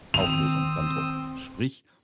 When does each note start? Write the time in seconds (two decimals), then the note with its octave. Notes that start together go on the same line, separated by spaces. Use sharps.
0.14 D#3 C4 G5 D#6 E6 F7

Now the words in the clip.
Auflösung beim Druck. Sprich,